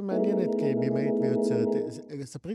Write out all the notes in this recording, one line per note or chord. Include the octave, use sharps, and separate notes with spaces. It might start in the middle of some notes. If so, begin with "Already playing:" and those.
A3 B3 D#4 E4 G#4 A#4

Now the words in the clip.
מעניינת כבימאית ויוצרת. ספרי